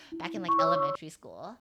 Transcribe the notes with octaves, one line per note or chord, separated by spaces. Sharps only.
E4
E4
C#6
C#5 E6
C#6